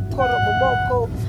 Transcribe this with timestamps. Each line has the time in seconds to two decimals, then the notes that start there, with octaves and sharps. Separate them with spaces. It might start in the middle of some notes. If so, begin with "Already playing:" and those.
0.20 F#5